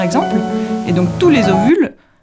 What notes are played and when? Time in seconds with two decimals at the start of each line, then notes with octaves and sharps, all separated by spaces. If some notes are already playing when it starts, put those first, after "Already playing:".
Already playing: F#3 E5
0.12 F#3
0.22 F#5
0.31 A3
0.50 A3
0.68 A3
0.87 A2
1.06 E2
1.24 C#3
1.35 E5
1.42 E2 F#5
1.53 G#5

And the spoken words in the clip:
exemple, et donc tous les ovules